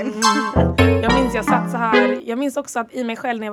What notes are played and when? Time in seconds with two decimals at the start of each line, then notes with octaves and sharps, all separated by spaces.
0.22 A5 C6 C#6 E6 G6
0.56 E2 C3 F3
0.78 F#2 C4 A4 A#4 C#5 D#7
1.07 A1 D3 F#3 A#4 B5
1.47 F3 G#3 D4
1.92 B3 G#4 B4 C5